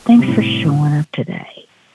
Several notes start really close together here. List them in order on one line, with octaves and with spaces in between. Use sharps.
C3 G3 A2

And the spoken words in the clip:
Thanks for showing up today.